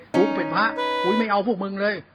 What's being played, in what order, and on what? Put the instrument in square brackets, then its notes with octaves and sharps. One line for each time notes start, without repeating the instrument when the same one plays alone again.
[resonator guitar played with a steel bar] C#4 D#4
[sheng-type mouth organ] B4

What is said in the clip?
กูก็เป็นพระกูไม่เอาพวกมึงเลย